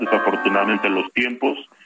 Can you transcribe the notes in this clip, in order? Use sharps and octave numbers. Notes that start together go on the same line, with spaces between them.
F4 C5 C#5 D#5
C4 D4 F#4 C5
A5 A#5 D6